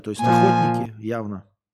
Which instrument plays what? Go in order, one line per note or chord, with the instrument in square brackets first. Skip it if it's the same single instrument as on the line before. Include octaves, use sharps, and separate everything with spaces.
[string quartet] A#2 F3 G#5